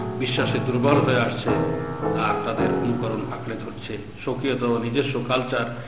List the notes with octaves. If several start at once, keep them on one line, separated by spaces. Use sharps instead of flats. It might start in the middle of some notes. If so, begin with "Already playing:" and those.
Already playing: A2 F#3 G#4
A2 E3
G#2 E3 A4
E2 C3 D#3
G#2 E3 A4
G#4
E2 C#3 F#3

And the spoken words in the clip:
বিশ্বাসে দুর্বল হয়ে আসছে। আর তাদের অনুকরণ আঁকড়ে ধরছে। স্বকীয়ত, নিজস্ব কালচার